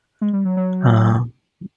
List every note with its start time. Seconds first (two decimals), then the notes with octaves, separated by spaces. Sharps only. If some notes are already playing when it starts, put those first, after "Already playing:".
0.21 G#3
0.33 G3
0.45 F#3
0.57 F#3